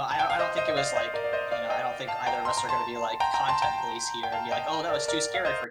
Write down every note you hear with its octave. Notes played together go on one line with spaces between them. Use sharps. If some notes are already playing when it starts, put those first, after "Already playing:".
A5
G5
F5
C5 D#5
C5 D#5
D#5
D5 F5
C5 D#5
A#4 D5
D5
C5 D#5
D5 F5
D#5 G5
F5 A5
G5 A#5
C6
A#5
A5 C6
G5 A#5
G5 A#5
A5 C6
G5 A#5
G5
F5 A5
D#5 G5
A#4 D5
A#4 D5
F5
C5 D#5